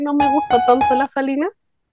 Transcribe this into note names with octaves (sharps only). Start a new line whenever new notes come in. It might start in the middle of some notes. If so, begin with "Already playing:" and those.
G#5
F#5
G#5